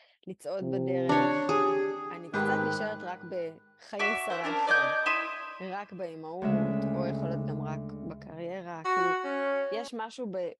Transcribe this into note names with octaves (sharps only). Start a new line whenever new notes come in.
C3
D4 C#5
G4 G#4
G#2 D#3 G4 G#4 B4 F#6
F#4 E5 C#6 D6
C5 E5
C#4 D4 A#4
D5 D#5 G#5 G6
E4 E5 C6 D#6
D2 C#3 G#3 E5
F#4
C#4